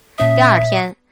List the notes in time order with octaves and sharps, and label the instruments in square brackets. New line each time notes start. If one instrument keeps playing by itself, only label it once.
[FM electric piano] A#2 C#4 D#6 [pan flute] E5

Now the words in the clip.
第二天，